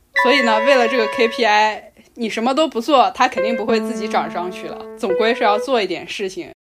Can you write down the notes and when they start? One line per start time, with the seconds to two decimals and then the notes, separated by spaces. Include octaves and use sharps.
0.16 C#5 B5 A6 B6
3.38 C5
3.69 A3
5.10 B4